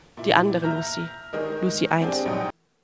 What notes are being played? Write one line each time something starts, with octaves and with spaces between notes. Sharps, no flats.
A#2 E4
E5 A#5 F6 G6
D#3 G#3 D#4 A#4
C4 D4 G4 G#4
A#1 F#3 D#4 G5 D#6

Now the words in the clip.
Die andere Lucy, Lucy 1.